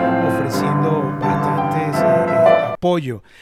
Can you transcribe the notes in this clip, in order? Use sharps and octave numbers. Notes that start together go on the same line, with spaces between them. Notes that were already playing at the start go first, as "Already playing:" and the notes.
Already playing: B1 A2 F3 C4 F5
A1 G2 D3 G3
A1 G2 D3 G3 A5
G5
A1 G2 F3 B3 E5
E5
D5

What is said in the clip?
ofreciendo bastantes apoyo,